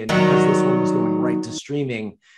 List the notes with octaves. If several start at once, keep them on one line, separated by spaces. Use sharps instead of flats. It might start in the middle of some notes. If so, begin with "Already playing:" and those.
D#3 F#3 G3